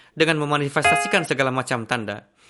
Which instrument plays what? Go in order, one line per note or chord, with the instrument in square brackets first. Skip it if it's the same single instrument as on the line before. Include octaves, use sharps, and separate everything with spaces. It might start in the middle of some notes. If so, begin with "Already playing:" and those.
[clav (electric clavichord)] G#4 [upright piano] F5